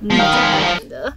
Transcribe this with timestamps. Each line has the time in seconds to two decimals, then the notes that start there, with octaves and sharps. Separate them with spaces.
0.10 F3
0.19 D#3 F5
0.33 B3
0.43 G#3
0.52 G3
0.62 F3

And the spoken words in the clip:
嗯，真的，真的。